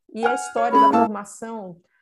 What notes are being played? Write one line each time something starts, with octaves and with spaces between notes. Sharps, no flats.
F#5 G#5 F6
C#5
G#3 C#4 B5
A2 A#3 A5 E6